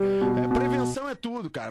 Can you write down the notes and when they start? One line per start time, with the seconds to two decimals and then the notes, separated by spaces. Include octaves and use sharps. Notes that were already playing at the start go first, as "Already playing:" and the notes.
Already playing: G3
0.21 B2
0.51 B2